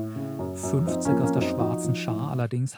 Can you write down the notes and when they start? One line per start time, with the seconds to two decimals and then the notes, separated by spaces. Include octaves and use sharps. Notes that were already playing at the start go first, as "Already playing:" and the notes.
Already playing: A2
0.16 C#3
0.39 F#2
0.63 F#2
0.87 F3 C4 D#4
1.05 A#3 C#4
1.12 F3
1.23 A#3 C#4
1.36 F#2
1.41 C4 D#4
1.59 F3 D#4 F#4
1.84 F3
2.07 A2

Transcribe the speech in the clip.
50 aus der schwarzen Schar allerdings